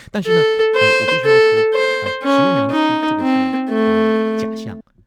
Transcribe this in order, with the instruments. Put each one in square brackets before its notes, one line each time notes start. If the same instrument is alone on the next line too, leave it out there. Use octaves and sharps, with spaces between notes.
[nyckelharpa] A4
C5
A4
C5
C#4
D#4
C4
A3